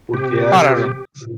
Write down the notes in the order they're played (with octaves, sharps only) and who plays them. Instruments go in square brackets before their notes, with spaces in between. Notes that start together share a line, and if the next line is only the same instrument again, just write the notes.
[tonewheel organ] C3 G4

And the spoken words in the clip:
Porque pararam. as